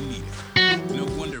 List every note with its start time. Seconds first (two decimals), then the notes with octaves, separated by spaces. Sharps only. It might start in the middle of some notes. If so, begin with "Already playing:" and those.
Already playing: G3
0.57 F#3 F#4
0.68 E3
0.79 F#3
0.90 G3
1.00 G3